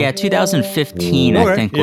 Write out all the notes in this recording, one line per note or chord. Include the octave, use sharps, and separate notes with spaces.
G3
F2